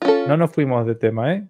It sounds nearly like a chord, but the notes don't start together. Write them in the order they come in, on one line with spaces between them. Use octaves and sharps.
F4 C#4 A4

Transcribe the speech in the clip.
No nos fuimos de tema, ¿eh?